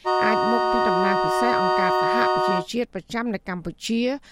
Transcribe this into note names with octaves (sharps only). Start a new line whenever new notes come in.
F#4 D#5 A#5